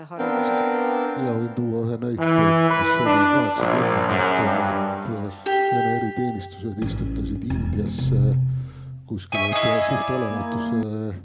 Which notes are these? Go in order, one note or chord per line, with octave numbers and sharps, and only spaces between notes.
B3 C4 D4 A#4 F5 G5
E3
B4
D4
A#1
F#2
G2
G4
A1
E1
C3
E5 G#5 C#6
E4 G#4 D#5
D5
A#3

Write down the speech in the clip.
haridusest. ja võin tuua ühe näite, et mis oli kaheksakümnendatel, et Vene eriteenistused istutasid Indiasse kuskile pea suht olematusse